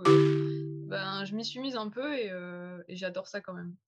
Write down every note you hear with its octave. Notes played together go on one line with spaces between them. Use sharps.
D3 E4 G4 D6